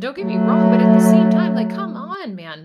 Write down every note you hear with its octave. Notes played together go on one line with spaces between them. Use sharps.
F#3 A3